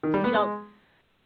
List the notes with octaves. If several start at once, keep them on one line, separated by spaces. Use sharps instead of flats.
D#3
G3
B3
G#3